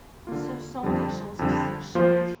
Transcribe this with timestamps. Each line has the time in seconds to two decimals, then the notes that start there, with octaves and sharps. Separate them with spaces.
0.27 D3 A#3 F4
0.83 F2 D3 G3
1.39 F2 D3 G3
1.95 F3 A#3 F4 C5